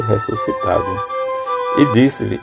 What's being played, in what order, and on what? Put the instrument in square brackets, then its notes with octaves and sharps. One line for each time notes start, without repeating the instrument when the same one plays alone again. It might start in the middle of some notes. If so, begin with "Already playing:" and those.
Already playing: [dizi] E6
E6
[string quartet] C5 [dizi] D6
[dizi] C6
D6
[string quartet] B4 [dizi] D6
[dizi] C6
D6
[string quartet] C5 [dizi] D6
[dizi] C6
[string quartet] B4 [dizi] D6
[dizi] C6
D6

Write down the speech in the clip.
ressuscitado. E disse-lhe: